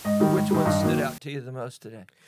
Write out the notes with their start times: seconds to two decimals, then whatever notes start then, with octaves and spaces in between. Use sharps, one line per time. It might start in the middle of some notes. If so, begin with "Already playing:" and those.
0.05 G#2 D#5
0.20 D#3 G3
0.35 G#2
0.51 D#3 G3
0.66 G2 D#5
0.80 D#3 F#3 A#3